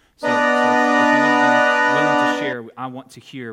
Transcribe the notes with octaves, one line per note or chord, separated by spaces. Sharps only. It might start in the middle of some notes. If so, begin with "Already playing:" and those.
B3 D4 B4 D5 D#5 A#5